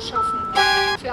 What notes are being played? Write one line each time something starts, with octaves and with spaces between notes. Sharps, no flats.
E6
G4 G5 G#5 C6 F#6